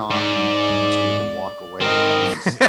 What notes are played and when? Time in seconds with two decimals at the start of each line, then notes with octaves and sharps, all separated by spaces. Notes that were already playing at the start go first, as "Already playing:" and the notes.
0.10 G#2 D5
1.81 G#2 C4 A#4 D#5